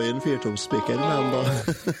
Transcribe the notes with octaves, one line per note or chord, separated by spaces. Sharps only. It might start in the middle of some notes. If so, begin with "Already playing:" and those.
Already playing: D#4
F#4
D#4
D4
D4 G#4
G#3
A3
G3
F#3